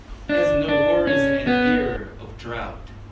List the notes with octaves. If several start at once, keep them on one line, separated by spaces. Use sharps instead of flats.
D4
D4
C#4
B3